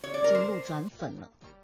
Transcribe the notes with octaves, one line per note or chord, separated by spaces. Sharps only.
C#5
D5
A#4
C5